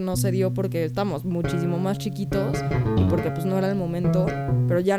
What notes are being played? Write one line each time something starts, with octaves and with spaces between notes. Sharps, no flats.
B2
C#3
C#3
C#3
C#3
B2
A2
F#2
A2
C#3
E3
C#3
B2